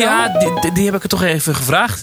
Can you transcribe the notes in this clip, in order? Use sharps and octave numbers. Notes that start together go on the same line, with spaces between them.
G#5
F#5
D#5
B4
G#5